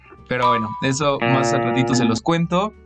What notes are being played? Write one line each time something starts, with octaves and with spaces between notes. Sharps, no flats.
B5 D6
A#2
B3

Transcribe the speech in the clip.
pero bueno, eso más al ratito se los cuento.